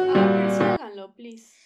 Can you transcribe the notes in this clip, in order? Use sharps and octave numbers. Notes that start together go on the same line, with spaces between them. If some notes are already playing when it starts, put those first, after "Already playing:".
Already playing: F#4
A#2 G3
A#2